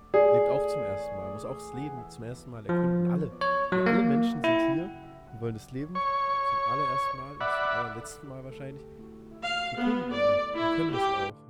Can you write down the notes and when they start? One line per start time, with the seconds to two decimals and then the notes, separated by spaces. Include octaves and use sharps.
0.14 G#4 D5
2.69 F3
3.41 C#5
3.72 F#3
3.86 A#3
4.44 E4
5.95 C#5 C#6
7.41 D5 E5 F#5 B5
9.43 F5
9.79 B3
10.13 D5
10.55 E4
10.92 G4